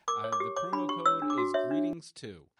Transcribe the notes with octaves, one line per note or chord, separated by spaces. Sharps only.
A#4 D6
C#5
D6
G4
C#5 D6
D4 B5
G4 C#6
C#5 E6
D4
D6
F#4
C#5 E5
D4